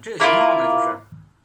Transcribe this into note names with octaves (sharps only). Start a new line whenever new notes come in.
A#3 E4 F4 A#4